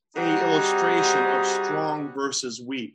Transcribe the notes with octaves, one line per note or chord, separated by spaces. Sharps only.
G3 C4 D#4 F#4 G#4